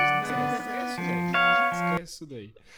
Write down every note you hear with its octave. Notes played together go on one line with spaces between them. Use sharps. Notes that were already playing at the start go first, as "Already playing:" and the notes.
Already playing: D3 F#3 D5 F#5
B3
B3
F3
B3 C#5 F5
F3